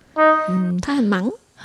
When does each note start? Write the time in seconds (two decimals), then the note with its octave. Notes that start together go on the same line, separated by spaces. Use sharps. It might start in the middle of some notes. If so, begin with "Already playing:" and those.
0.18 D#4